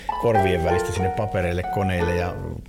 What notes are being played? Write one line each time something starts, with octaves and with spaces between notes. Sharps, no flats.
A5 B5
G4 E5
F4 A4 A#4
A#4 F#5
F#5
D4 A4 B4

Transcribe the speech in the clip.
korvien välistä sinne papereille, koneille ja